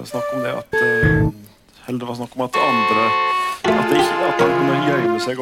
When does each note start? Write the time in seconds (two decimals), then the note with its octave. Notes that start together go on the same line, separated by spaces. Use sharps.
0.11 D5
0.73 A4 G#6
1.03 E1 A1 G#2 D#3
2.54 F#4 A4 C5
3.65 G#3 A3 F4 F#4 A4
3.99 G4
4.39 C#3 E3 F3 A#4 C#5 F#5